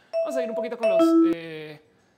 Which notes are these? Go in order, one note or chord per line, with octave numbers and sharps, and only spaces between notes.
E5
E5
E4